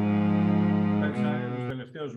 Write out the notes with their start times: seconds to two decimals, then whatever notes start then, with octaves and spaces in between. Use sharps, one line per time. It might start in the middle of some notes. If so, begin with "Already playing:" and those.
Already playing: G#2 F3
1.14 B2 G#3